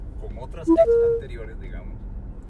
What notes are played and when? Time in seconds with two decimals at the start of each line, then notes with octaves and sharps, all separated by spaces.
0.67 E4
0.77 E5
0.87 A#4